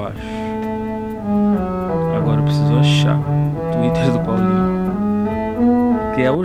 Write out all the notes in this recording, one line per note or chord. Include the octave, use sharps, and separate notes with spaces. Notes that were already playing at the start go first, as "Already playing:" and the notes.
A3
G#3
F#3
E3
D3
D3
E3
F#3
G#3
A3
B3
A3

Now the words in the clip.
acho. Agora eu preciso achar o Twitter do Paulinho. Que é o